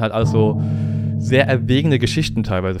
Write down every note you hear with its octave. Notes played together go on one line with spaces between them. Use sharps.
G#2 D3 D#3 A3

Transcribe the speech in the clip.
halt alles so sehr erwägende Geschichten teilweise